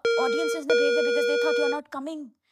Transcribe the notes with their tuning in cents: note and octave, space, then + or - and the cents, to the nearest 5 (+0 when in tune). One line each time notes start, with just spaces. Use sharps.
A#4 -5
A#4 +45